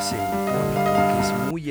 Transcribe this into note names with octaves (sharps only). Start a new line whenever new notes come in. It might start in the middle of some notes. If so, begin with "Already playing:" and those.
Already playing: G2 F5
G2
F5
G3
D#5
D3
G3 F5
D#5
G2 F5
G2